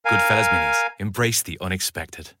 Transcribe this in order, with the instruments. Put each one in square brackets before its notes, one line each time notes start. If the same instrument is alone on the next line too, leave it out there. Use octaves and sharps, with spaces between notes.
[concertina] A#4 F5 G#5